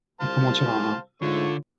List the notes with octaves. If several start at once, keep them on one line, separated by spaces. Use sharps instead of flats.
C2 C5 F5 A5
G#2 D3 A3 F4 C#5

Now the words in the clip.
un comment dire un